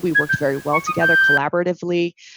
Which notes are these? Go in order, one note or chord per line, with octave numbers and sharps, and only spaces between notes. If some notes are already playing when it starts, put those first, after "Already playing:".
G#6
G6
C#6
D#6
G6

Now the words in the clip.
We worked very well together collaboratively.